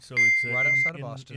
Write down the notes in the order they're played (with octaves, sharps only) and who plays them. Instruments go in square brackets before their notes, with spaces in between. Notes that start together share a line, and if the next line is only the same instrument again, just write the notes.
[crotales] C7